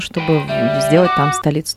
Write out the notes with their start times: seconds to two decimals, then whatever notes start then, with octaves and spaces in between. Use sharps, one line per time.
0.18 B4 G5
0.49 G3 E5
1.04 F#4 D6